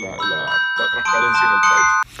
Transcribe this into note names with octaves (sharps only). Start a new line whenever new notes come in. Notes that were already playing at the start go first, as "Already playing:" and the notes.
Already playing: C#7
B5 E6 G6
B5 E6 G6
B5 E6 G6
A5 C6 D#6 F#6 D7
A5 C6 D#6 F#6
A5 C6 D#6 F#6 C#7
C7